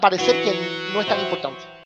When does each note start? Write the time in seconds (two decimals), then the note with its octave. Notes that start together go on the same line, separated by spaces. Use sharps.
0.18 E3 F#3 F#4
1.07 C5 E5 G5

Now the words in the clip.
parecer que no es tan importante.